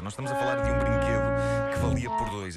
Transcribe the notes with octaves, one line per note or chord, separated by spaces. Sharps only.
C#4 G#5 G6
A#1
E2 C3
A3 A#5